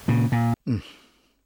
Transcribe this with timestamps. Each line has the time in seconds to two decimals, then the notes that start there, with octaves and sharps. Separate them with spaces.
0.08 A#2 C#3
0.32 A#2